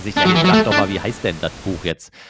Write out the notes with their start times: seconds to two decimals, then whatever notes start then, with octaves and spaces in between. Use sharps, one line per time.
0.17 D4
0.25 F#3
0.35 E3
0.44 F#3
0.53 A3
0.71 D4